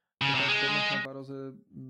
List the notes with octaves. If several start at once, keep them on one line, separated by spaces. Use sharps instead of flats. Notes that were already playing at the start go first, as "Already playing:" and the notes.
C#3
C3
G#3
G#3